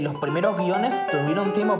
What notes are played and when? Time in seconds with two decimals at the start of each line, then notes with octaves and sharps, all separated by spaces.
0.15 B5
0.28 F4
0.43 D5
0.59 A5
0.74 F#5
0.91 G4
1.08 C#5
1.27 D4
1.45 G#4
1.62 F#4